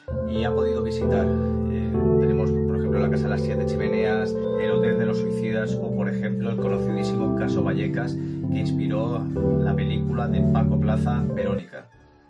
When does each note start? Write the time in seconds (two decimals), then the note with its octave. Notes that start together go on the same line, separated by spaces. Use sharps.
0.08 E2 B2 A3 C5
0.35 A4 C5
1.01 E2 B2 A3 G4 B4
1.94 E2 D3 A3 F#4 A4
2.87 E2 D3 A3 G4 B4
3.33 B4
3.42 C5
3.50 G4 B4
3.79 B2 F#3 A3 A4 C5
4.35 C5
4.45 B4
4.53 A4 C5
4.73 B2 F#3 A3
5.65 B2 G3
6.58 B2 G3 G4 B4
6.89 E4 G4
7.20 C4 E4
7.51 G2 D3 F#3
8.43 G2 D3 F#3 C4 E4
9.36 E2 D3 F#3 A3 G4 B4
10.29 E2 D3 F#3 A3
11.22 B2 G3
11.30 C5
11.38 B4